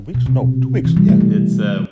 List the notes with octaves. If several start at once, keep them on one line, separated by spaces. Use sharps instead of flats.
B2
C3
E3
G3
A3
A3